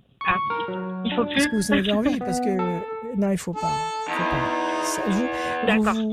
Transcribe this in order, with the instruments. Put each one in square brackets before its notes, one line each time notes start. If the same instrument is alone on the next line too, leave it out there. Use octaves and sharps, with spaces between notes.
[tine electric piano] C#6
A#4
F#3
D4
G#6
B3
A4
[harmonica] A4
[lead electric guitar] E2 [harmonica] D#4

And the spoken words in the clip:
Ah, il faut plus. Parce que vous avez envie, parce que non, il faut pas faut pas. vous, vous,